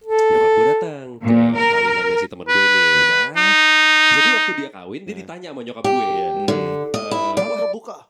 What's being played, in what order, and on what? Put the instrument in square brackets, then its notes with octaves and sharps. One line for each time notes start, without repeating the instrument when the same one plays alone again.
[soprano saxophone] A4
[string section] A#2
A#4
[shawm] B4
D#4
[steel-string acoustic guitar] G4
D3
D#5
E4
D5